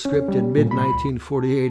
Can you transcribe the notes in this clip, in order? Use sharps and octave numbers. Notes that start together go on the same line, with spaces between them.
C#4
G3
A#2
B5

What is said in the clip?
script in mid 1948